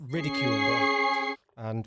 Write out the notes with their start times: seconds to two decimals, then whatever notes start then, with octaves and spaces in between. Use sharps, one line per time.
0.16 C#4 G#4 C#6 C7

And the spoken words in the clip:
ridiculed of. And